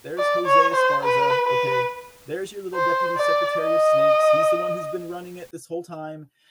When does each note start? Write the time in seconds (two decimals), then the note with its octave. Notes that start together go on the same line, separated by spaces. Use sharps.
0.18 D5
0.46 C#5
0.74 C5
1.03 B4
1.46 B4
2.74 C5
3.17 D5
3.60 D#5